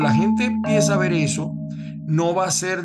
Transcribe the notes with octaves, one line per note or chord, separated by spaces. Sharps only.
F2 A3
D#3 G#3 C#4 D#5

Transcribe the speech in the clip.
la gente empieza a ver eso, no va a hacer